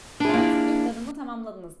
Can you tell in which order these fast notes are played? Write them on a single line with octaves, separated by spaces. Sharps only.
D4 G#4 F4 A#3 E4